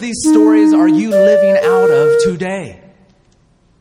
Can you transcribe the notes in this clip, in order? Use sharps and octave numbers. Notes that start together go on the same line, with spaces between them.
D#4
D5
A#4